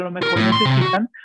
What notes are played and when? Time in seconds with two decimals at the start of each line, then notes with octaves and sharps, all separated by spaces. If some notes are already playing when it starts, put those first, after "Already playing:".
0.23 A#4
0.36 A2
0.52 C6
0.65 C3
0.81 F#4